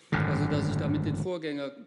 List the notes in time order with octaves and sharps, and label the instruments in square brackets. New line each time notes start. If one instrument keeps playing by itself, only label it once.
[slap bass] G#1 F#2 A2 D3